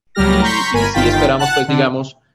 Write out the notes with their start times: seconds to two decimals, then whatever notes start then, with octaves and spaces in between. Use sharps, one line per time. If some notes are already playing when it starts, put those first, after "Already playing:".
0.15 C#2 F#3 G3 G4 F6 A#6
0.42 A#5 C6 C#6 G6 B6
0.73 G1 A#4 G#5 B5 D#7
0.93 G1 D#3 F4 G5 A6 B6
1.39 F#5 A5 F#6
1.68 D3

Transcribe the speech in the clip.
Y, y sí esperamos, pues, digamos,